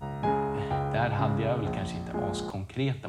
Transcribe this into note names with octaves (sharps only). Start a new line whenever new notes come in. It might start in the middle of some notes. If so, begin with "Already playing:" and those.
Already playing: C#2 A#5
C#3 G#3 G#5
C#2 G5
C#3 G#3
A#1
A#2 G#3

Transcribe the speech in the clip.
eh, där hade jag väl kanske inte askonkreta